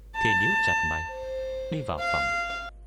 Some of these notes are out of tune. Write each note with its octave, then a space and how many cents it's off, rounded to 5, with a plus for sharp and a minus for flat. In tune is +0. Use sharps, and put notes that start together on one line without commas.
A5 +25
C5 +5
F5 -15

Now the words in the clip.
Thì nhíu chặt mày, Đi vào phòng.